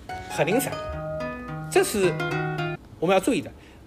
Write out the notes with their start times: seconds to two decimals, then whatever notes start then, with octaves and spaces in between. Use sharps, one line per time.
0.09 F#3 F#5
0.30 G#5
0.37 D#3
0.51 F#5
0.65 F#3
0.72 D#5
0.92 D#3
1.20 B3
1.48 D#3
1.76 B3 D5
2.03 D#3 B4
2.20 F4
2.31 D#3 F#4
2.58 D#3 F4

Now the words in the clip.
很零散，这是我们要注意的